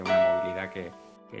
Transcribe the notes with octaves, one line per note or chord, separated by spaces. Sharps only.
E5 F#5 A#5 D6